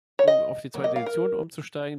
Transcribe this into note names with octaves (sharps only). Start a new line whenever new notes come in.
C#5
D#5
F#3 A#3
D#5
F5
A#4